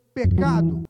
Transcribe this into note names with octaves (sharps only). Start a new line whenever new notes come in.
F#2
F2
F#3
E3